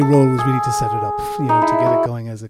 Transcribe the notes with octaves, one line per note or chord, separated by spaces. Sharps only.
A4
A4
G#4
D#4
E4
F#4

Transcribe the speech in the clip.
role was really to set it up, you know, to get it going as a